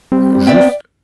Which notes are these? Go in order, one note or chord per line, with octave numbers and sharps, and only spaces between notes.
G3 C4
B3 D5 E5 G5